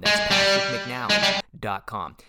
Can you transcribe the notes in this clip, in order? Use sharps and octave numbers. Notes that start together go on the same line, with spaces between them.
G#3
G3
G#3
G3